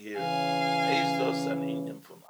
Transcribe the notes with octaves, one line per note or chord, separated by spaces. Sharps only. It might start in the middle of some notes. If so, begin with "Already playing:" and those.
C#3 E3 C#4 F5 G#5